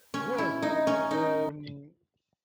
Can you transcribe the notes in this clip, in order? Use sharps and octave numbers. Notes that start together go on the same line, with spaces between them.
C#4
E4
D#4
C#4
D#4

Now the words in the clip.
Ruerro, uh,